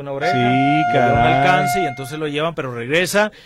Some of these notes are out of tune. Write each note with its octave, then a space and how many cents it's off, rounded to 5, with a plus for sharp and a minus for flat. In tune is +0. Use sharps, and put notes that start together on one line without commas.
F5 +25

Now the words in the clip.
una oreja. Sí, le dio un caray. alcance y entonces lo llevan, pero regresa.